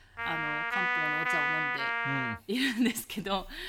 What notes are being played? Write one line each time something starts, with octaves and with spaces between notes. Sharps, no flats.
A#3
B3
B3
A#3